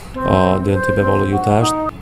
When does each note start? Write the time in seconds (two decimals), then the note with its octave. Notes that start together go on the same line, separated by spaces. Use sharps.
0.13 C4
0.73 C5
1.00 C4
1.30 F#4
1.59 D#4